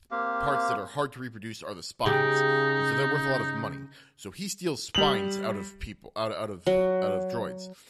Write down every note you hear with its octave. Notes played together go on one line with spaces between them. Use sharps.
A#3 C4 G4 F5
C#3 D#4 G4
G3 F7 F#7
F#3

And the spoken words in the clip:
parts that are hard to reproduce are the spines, and so they're worth a lot of money. So he steals spines out of people, out out of out of droids,